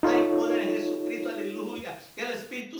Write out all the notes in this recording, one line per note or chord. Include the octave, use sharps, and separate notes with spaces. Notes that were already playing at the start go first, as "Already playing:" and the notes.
D#4 F4 A4 C#5